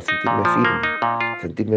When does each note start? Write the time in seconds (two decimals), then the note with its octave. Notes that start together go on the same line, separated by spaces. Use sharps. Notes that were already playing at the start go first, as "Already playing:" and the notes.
0.08 D#4
0.27 A#2
0.45 F3
0.65 A#3
0.83 D#4
1.02 A#2
1.21 F4